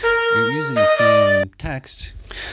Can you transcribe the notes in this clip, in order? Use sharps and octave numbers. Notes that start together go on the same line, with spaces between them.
A#4
D#5
D5